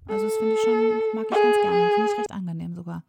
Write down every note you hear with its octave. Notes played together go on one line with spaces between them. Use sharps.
A4
G#4
G#4